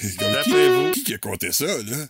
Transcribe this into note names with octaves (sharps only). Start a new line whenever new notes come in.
D#5
F#4